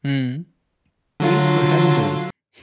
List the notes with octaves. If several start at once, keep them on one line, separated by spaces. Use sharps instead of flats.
D3 F#3 F4